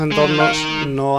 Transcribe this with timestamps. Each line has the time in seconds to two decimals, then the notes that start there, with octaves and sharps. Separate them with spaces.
0.12 G#3
0.21 F#3
0.30 F3
0.39 D#3 F5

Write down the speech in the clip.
entornos no